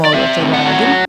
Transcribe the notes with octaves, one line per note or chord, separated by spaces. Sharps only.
D5
C4 E5
A2
F#5
F#3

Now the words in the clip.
mogla to da radim.